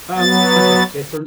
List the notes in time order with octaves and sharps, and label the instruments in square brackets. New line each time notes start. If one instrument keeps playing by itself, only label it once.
[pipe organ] F#3 B3 A6